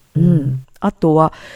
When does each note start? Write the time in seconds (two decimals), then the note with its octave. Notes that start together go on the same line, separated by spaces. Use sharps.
0.16 C#3
0.44 C3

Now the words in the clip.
うん、あとは